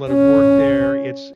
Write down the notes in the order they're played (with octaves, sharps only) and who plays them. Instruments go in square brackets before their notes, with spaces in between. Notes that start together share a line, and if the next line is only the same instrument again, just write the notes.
[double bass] C#4